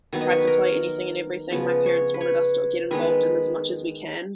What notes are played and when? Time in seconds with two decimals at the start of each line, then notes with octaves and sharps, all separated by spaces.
0.13 D#3 F#3 B3
0.21 D#5
0.30 C#5
0.38 B4
0.47 A#4
1.51 C#3 F3 B3
1.86 C#5
2.14 B4
2.21 C#5
2.91 D#3 G#3 B3 B4
3.02 B4